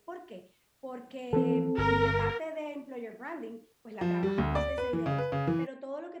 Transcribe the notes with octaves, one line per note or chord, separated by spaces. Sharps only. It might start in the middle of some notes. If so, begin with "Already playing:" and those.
E3 F3 C4 A4
G1 A#4
F3
G3
D2
D5
B4
E3
C#3
B4
C#3
E3